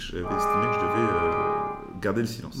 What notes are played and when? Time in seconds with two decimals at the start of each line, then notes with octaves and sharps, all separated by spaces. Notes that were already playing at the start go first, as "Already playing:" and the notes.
0.24 G3 G#3 G5 C6 D6